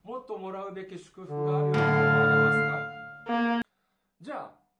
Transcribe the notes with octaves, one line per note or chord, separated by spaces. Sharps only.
D3
F#2 A2 F5
A#3